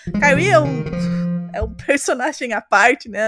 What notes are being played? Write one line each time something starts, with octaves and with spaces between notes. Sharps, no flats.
F3
G#3
F3
C3
D#3
D#3
F3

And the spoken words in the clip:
Kyrie é um é um personagem à parte, né?